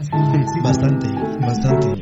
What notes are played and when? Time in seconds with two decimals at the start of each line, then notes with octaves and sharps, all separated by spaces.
0.12 A2 G#3 A5
0.31 A5
0.47 A5
0.65 C3 E3 G#3 G#5
1.17 D#3 A3 G#5
1.43 F#5
1.68 C#3 F#3 A3 E5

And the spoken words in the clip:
Sí, sí, Bastante, bastante.